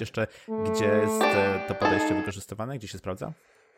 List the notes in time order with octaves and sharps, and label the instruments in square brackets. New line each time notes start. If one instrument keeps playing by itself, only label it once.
[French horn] A3
[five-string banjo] D4 G4
[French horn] D#4 [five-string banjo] G#4 A4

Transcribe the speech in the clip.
jeszcze, gdzie jest e, to podejście wykorzystywane, gdzie się sprawdza?